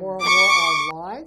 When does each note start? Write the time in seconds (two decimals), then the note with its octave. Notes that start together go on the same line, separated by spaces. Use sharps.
0.22 C#6 D6